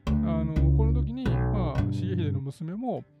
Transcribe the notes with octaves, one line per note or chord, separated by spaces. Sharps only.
D2
C#2 E4
B1
G2 B2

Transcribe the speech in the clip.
あのこの時に、まあ、重秀の娘も、